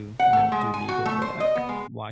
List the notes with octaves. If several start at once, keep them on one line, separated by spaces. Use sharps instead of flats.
F#5
A3
G#3
G#5
F#4
A3
C5
D#5
B3
G#3